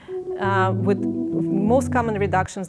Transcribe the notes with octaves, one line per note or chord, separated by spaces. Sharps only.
F#4
F#4
A2
G3
B3
E4
E4
E3
B3
F#2
D3
D3
F#2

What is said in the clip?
uh, with most common reductions.